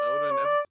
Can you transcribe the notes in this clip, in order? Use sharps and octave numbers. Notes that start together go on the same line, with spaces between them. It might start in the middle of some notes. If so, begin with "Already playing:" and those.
Already playing: D5
C#5
D5